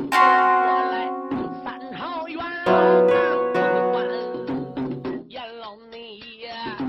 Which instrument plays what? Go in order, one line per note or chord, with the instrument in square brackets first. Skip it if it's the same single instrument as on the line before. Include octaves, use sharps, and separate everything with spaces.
[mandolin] C4 C#4 F#4 C6
[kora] F#3 B3 E4 F4
B4 C#5
F#3 B3 F#4